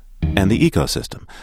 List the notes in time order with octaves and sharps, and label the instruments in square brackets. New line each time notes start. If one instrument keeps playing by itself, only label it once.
[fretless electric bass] D#2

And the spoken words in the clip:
and the ecosystem.